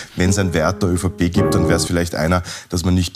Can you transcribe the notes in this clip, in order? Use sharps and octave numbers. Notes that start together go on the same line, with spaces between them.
G#3
D2 A#2 D#3 G4 C#5 C#6